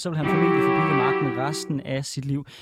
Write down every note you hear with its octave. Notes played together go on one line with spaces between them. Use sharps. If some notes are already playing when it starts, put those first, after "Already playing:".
F#3 E4 F#4 G4